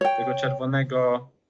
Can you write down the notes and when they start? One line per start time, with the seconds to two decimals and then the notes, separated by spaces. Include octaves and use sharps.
0.01 C#5 G5